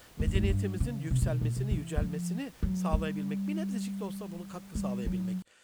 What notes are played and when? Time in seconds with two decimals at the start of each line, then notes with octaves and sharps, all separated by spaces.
0.20 G#2
0.27 G2
0.35 G#2
0.43 F#2
0.50 G2
0.80 C#3
1.11 C3
1.22 C3
1.26 B2
1.41 A#2
1.57 C3
1.71 E3
1.97 E3
2.02 F3
2.63 F#3
2.93 G3
4.75 G3
5.06 F#3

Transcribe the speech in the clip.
medeniyetimizin yükselmesini, yücelmesini sağlayabilmek. Bir nebzecik de olsa bunu katkı sağlayabilmek.